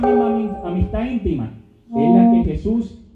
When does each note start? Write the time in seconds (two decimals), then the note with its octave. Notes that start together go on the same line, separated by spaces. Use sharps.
0.03 G#4 C#5 G5
1.89 A#3